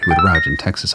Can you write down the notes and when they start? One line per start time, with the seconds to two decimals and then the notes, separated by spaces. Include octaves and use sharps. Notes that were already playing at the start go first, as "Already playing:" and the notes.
0.03 A6
0.11 G5
0.19 E6
0.27 F6
0.35 A#6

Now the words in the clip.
who had arrived in Texas